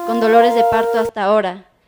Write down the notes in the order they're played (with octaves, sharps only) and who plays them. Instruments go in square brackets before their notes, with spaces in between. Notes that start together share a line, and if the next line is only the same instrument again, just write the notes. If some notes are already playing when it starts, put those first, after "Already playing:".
Already playing: [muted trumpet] F4
[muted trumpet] A#4 [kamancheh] F5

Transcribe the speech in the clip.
con dolores de parto hasta ahora.